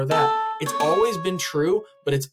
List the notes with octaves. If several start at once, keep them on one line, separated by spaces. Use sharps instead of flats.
A4
C#5
C#5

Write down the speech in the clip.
of that. It's always been true, but it's